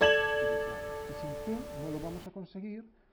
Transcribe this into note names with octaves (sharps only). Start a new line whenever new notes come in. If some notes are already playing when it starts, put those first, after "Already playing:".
A4 D5 G#6 E7 F#7